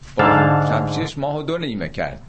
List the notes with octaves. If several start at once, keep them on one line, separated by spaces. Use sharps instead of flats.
G#2 D3 F5 A5